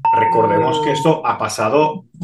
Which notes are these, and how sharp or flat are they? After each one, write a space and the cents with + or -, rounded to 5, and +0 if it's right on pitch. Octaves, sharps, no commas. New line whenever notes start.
A#5 -45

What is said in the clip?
Recordemos que eh, esto ha pasado,